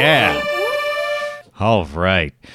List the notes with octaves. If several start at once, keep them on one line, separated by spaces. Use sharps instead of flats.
D5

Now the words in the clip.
Yeah. All right.